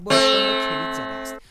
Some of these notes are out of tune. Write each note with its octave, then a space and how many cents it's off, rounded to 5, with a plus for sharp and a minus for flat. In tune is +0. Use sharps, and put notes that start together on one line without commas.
A3 -20 C4 +30